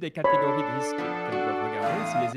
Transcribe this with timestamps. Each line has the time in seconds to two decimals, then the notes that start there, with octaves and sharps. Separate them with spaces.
0.24 D4 A4 C#5 B5
0.98 F3 B3
1.32 F#4
1.82 E2 A2 F5 D#6